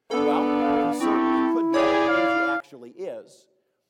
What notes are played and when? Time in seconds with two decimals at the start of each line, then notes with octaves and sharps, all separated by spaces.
0.11 B3 D4 A4
0.60 F5
1.00 C4 E4 G4 A4 C#6
1.74 G4 G#4 C#5 D5
2.07 F5